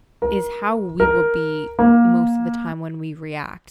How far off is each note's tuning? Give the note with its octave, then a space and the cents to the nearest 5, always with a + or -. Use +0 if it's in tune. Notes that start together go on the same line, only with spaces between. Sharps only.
A#4 +30
A#4 +5
A#3 +15